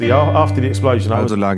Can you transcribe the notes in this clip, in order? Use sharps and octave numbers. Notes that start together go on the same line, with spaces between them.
G2 D4